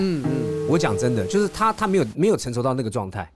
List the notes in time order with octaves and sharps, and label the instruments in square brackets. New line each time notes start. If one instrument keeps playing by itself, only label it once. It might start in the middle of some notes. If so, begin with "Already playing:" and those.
[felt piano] D#3 [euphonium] A4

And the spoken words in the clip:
嗯嗯，我讲真的，就是他他没有没有成熟到那个状态。